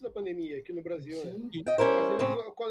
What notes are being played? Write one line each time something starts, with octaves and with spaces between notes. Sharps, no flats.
D#5 G5
G3 C#4 E4 A#4 C5
A2 C#3 C4 C#4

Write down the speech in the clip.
da pandemia aqui no Brasil, né? Sim. Mas eles, qual